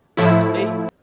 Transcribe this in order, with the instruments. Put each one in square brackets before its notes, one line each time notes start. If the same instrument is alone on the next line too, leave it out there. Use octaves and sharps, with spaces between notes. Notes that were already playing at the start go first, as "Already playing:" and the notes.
[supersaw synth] A2 F3 A3 E4